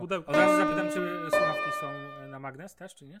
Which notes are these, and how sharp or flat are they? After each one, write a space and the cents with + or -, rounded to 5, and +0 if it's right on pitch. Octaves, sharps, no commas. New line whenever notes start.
D4 +45
D5 +35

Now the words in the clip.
Od razu tak. zapytam, czy słuchawki są y, na magnes też, czy nie?